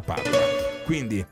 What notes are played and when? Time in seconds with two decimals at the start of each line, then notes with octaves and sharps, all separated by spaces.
0.17 B4
0.25 D4
0.33 C#5